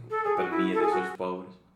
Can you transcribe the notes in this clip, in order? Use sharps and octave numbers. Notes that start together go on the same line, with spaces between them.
A4
G#4
F#4
E4
A4
G#4
F#4